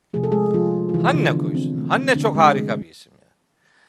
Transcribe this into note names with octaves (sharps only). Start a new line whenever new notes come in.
C3 F3 A3 G#4
A4
G#3 G#4
F3 F4
F4
C3 E3 F3 A3 E4
D3 D4
B3
C4
C3 F3 A3
C4
D3 D4
G#3 G#4
C3 F3 A3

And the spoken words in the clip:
Hanne koysun. Hanne çok harika bir isim ya.